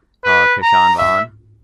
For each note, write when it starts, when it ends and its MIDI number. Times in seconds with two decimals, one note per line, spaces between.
0.24 0.56 71
0.62 0.93 82
0.98 1.22 76